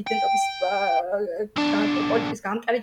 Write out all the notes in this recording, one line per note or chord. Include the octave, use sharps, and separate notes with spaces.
G5
B1 D4